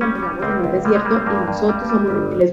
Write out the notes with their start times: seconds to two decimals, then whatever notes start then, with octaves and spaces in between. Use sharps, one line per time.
0.01 G3 C#4
0.23 G3
0.42 C#2 C4
0.64 C#2
0.85 G3 G#3
0.95 G#3
1.05 G3 A#3
1.17 C4
1.26 G2 A#3
1.48 G2
1.69 G3
1.90 G3
2.10 G1